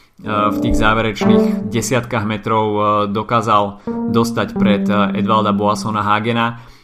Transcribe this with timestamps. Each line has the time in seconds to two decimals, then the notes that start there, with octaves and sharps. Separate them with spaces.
0.23 G2 C3 A3 C#4 D4
1.21 G3 A3
3.87 A#3
4.56 G3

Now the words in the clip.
v tých záverečných desiatkách metrov dokázal dostať pred Edvalda Boassona Hagena.